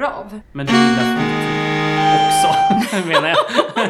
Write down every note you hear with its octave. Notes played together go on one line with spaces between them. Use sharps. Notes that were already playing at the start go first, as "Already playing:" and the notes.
A#3 F#4
D#3 G#3
G5